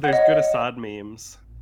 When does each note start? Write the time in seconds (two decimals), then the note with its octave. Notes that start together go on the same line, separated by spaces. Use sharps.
0.04 F#5
0.08 C#5
0.13 D#5